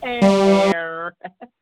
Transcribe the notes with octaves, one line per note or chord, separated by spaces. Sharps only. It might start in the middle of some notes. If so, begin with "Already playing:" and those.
G3